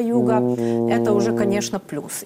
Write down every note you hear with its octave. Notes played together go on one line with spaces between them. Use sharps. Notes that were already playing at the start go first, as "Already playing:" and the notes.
B2
A#2